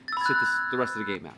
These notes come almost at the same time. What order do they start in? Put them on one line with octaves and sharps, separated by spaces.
A6 E6 B5 G#6 F#6